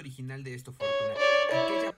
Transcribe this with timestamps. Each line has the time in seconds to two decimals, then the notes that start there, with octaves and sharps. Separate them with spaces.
0.81 C#5
1.17 C#5 D5
1.51 E4 C#5